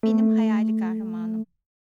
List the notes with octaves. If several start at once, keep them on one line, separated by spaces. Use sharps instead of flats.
A3